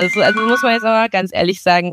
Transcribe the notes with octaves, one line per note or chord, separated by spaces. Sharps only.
C7
D7
F#6
C#6
F#6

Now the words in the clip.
Also, also muss man jetzt aber ganz ehrlich sagen.